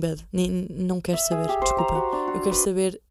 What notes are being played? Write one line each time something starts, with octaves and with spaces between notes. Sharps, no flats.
E5
G#4
G4
C5
A#5
F#4
D4
F#4
B4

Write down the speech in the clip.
Bad. Nem, não quero saber, desculpem. Eu quero saber